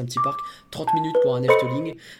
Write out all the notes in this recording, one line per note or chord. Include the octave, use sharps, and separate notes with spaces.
D6
A5
B4
A4 C5 D#5 B5 C6 C#7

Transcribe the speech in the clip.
un petit parc, 30 minutes pour un Efteling.